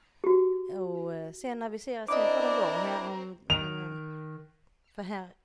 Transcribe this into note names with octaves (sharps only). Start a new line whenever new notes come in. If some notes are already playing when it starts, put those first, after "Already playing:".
F#4 G4
C4 D4 E4 A#4 D5 D#5 D6
D#3 F7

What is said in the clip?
Och eh, sen när vi ser, sen får de vara här om... mm, För här